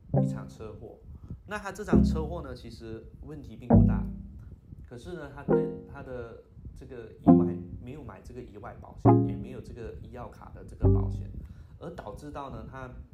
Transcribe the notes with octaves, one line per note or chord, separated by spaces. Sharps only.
C#3 G3 C4
C#2 C3 F3 G#3
G#1 G#2 E3 G3 A#3
E3 G#3 C4 F4 A#4
G2 F3 C4 F4
A#2 G3 C#4 F4 G#4
G1 G2 G3 C#4 G4